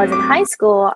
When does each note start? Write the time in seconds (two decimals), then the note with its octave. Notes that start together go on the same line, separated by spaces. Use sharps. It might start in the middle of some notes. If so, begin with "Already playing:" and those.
Already playing: G2 F#3 A3 C4
0.12 D6